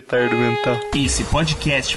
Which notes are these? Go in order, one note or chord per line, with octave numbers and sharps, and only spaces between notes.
G#4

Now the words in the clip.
tardo mental. Esse podcast